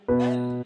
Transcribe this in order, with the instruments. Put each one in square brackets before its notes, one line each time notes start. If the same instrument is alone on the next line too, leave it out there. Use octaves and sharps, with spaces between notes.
[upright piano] B2 [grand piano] B4